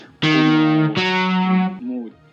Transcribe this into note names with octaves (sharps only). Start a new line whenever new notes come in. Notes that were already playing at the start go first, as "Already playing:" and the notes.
D#3
F#3